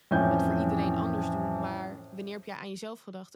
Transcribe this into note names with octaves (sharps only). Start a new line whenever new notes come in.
F2 A2 E3 C#4 G#5 G6